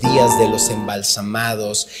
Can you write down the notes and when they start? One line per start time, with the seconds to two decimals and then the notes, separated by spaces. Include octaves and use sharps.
0.04 A#2 G3 A#3 A5
0.17 A#5
0.30 A5